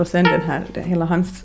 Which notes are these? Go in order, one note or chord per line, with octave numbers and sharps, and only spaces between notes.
A4 A#4